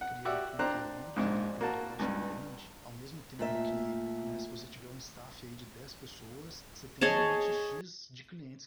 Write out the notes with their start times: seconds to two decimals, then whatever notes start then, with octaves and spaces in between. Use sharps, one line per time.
0.01 F#5
0.25 F#4 G4 D5 E5 F#5
0.59 D4 C5 G5 A#5 F#6
1.16 A#1 G#2 D4
1.61 A#3 F#4 A5
1.99 C#2 G2 B4
3.39 A#2 A3 E5
7.01 G#4 C#5 D#5 A5